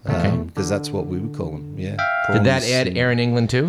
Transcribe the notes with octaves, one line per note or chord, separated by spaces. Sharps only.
E2 A3
D3
E5 F5 G5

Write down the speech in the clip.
Okay. Um, because that's what we would call them. Yeah. Did that ad and- air in England too?